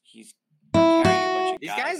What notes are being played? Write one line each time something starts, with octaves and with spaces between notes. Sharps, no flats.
E4
F#4